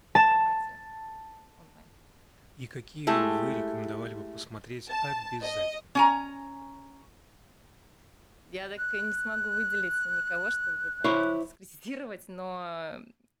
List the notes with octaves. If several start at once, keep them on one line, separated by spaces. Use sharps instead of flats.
A5 E7
G#3 A3 E4 G4
A5
D#5
C#4 G#5 A#5
F#6
E4 C5 C#5